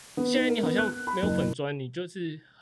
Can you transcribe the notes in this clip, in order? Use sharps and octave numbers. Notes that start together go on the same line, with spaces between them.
B3
D#4
A#4
B3
F#6
B5
F#1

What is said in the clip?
现在你好像没有粉砖，你就是